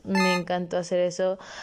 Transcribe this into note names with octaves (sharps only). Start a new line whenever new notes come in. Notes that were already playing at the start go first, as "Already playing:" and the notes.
A5 D#6 C7